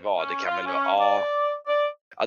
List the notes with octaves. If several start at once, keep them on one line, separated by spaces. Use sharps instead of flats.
C#4
F4
C#4
D5
D5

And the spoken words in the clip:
vara? Det kan väl vara, ja. Ja,